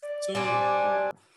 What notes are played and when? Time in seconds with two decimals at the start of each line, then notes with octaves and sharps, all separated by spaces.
0.03 D5
0.35 G3 C4 D4 G#5